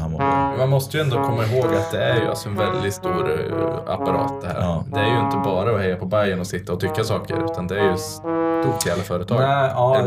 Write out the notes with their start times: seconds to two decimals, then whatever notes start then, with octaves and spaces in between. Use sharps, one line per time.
0.19 C#3
1.14 C#3
1.61 E3
2.09 E3
2.57 F#3
3.04 F#3
3.51 E3
3.98 C#3
4.93 C#3
6.83 D#3
7.30 E3
7.78 D#3
8.25 E3